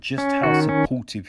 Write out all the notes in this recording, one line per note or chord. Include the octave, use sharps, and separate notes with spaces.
C#4
D#3 F#4
C#4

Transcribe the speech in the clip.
just how supportive